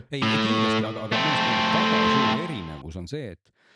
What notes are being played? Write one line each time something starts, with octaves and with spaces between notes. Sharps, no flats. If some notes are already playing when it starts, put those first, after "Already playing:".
A2
A3 C4